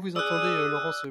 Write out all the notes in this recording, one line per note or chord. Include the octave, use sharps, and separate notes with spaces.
G#4 D5 D#6 E6 F#6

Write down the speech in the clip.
vous entendez euh, Laurence